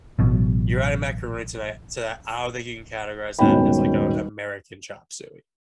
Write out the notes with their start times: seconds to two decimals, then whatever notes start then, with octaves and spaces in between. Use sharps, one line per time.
0.19 A1 B2 F#3
3.39 D#1 G#2 B2 C#4 G5 B5